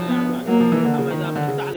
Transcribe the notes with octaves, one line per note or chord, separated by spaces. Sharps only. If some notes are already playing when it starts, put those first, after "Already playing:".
Already playing: F3
B3
F#3 A#3
F3
E3
D3
C#3
D#3
D#3
D3
C#3